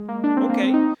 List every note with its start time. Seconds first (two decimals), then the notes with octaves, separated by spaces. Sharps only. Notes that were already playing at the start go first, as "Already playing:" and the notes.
Already playing: G#3
0.09 A#3
0.24 D4
0.37 C4
0.50 A#3
0.63 C4
0.74 D#4